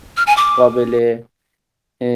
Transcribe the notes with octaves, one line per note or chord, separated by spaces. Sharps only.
F6
G#5
D6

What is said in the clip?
قابل